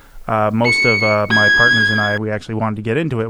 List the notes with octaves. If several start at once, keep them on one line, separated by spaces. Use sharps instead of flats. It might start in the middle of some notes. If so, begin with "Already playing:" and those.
C#7
G#6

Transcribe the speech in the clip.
uh, most of uh, my partners and I we actually wanted to get into it